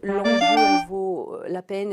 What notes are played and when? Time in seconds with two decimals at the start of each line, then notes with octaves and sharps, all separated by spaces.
0.08 G3
0.25 A#3 D5
0.41 D4 F5
0.57 G5